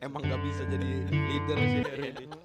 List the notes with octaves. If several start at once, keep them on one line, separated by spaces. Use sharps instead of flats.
F#2 D3
F#2
D3 E4
A2 B3